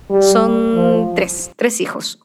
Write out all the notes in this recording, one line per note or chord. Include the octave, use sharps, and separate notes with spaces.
G3
F3